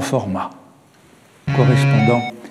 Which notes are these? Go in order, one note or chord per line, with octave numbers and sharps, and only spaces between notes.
C#3
F#5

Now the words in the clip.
format correspondant